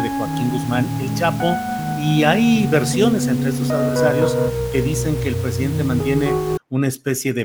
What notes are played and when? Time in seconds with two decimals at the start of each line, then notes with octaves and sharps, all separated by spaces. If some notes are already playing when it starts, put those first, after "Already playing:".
Already playing: C#4 G#5
0.26 D#3
0.63 A#2
1.02 G#3
1.40 A#3 F#5
1.79 D#3
2.17 A#3
2.55 C#3
2.94 B3
3.32 C#3
3.70 B3 D#5
3.96 B4
4.08 B2
4.21 A#4
4.47 B1
4.85 B2
5.23 F#2
5.62 D#3
6.00 G#1 G#4
6.26 F#4